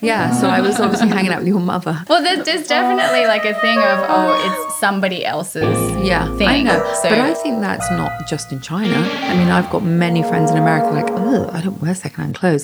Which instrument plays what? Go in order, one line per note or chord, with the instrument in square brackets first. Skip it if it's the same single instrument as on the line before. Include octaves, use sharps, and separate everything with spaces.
[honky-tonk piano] D4
B2
F#5
E2
F#4
[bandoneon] B3
E5
D#5
D#5
C#5
G3
D#4
C#6
[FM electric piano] A1 F3 G#3 A#3 C4 D6
A#4 B4 D5 E5 G5 A#5
A#1 F5 D#6 F#6 B6
[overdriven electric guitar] A#3
C#4 D4
A4 G5
F2
[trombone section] C#2 A#3